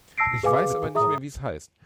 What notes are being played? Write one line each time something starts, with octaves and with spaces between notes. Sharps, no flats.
A5 E6 A#6 C7 D7
G#4 B4 F5 G#5 D6
G#4 E5 A#5 D#6